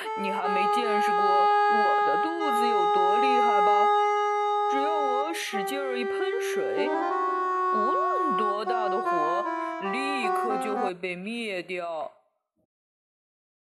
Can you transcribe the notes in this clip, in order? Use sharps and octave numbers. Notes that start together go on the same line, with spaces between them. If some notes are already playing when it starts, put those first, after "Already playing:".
A4
G#4
G#4
G#4
G4
D4
D#4
E4
F4
F#4
F#4
F4
E4
G4
F#4
C4
B3